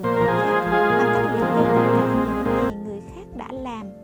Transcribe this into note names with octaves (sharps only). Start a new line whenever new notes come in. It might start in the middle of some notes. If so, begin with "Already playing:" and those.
A#2 C5
F3 A#4
G#4 C5
G#3
F3
G#3 F4 G#4
A#2
G#3
G#3
A#3
F3 G#3 C4
A#3
A#2
G#3
G#3 C4
G#3
G#3
G#3
A#2 G#3 C4